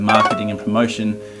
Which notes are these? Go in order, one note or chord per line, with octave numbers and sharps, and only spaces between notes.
G5
D#5
C#6
F#5
E5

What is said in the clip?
marketing and promotion